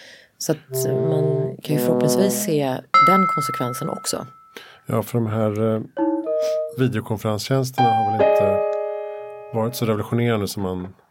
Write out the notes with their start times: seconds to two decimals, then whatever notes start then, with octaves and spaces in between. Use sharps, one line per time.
0.71 C3
1.68 B2 G#3
2.94 E6 C7
5.97 D#4 E4 C#5
6.26 A#4 D#5
7.78 G5
8.19 G#4 D5 D#5